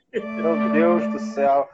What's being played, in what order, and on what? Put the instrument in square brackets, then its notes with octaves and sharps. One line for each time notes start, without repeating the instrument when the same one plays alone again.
[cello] A3 D5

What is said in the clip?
Meu Deus do céu.